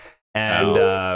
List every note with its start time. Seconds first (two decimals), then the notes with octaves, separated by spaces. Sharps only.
0.60 G4
0.67 G#4
0.75 A#4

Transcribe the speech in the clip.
and oh.